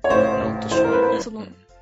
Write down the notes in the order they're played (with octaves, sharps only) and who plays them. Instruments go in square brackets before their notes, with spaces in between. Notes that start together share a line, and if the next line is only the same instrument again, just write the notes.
[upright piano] C#5
A1 C5
A1
E3 C5
A#4
B4
C5